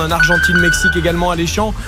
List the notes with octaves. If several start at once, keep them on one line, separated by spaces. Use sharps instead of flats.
F#6
G6
G6
F#6